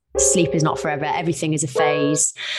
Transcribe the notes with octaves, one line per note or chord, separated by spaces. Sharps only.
G4 G#4 C5 C#5
A4 B4 D#5 C#6 G#6